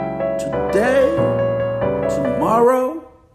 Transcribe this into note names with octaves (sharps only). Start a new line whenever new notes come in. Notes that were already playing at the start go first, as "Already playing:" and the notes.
Already playing: C#2 C#3 F#3 C#4 E4 E5 G5
C#5 E5
D2 D3 G3 B4 D5
B4 D5
C#5
C#5
A#1 A#2 G3 B3 C#5
C#5
C#5
D2 C#3 G3 B4 D5
C#5 E5
B4 D5
E3 G3 B3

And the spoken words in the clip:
Today, tomorrow,